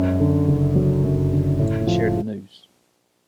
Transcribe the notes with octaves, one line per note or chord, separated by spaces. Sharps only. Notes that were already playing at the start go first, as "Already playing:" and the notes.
Already playing: F#2
D3
F#1
F#3
F#2
D3
A2
F3